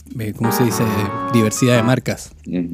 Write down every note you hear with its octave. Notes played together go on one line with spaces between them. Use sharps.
G3 G#3 A#3
F#2 A2
C#4
D#6
G2 E4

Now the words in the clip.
eh, ¿cómo se dice?, diversidad de marcas.